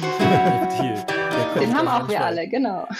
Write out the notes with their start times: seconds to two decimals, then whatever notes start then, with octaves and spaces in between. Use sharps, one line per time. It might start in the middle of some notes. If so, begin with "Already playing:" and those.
0.02 F#4 C5
0.19 F#3 C#4 E4 F#4 G4
1.08 E3 G4 D5
1.31 A#2 D#4
1.75 C4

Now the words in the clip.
Reptil. Der kommt den haben auch manchmal, wir alle, genau.